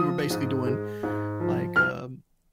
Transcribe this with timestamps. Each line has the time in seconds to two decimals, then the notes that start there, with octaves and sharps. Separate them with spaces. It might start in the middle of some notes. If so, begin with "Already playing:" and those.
Already playing: F3 D#6
0.30 G#2
0.67 G#3
1.03 G#2
1.40 F3
1.76 F6